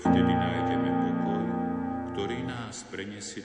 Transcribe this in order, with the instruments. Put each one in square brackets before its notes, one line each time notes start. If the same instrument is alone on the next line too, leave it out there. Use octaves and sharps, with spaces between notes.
[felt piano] F2 A#2